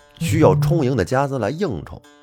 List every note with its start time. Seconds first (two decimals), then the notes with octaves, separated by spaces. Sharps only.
0.21 E3
0.28 G#2
0.35 A#2
0.43 D3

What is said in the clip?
需要充盈的家资来应酬。